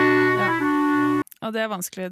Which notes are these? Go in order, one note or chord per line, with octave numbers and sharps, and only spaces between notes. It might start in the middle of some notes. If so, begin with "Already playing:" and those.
Already playing: B2 D4 F#4
F#4
E4
D4 F#4
B2